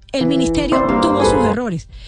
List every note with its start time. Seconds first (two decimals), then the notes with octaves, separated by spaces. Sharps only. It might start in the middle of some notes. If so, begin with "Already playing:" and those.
0.21 E3
0.72 C4 E4 C5 D5
0.89 G2 G3 A#3 F5
1.20 G#4 A4 B4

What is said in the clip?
El ministerio tuvo sus errores.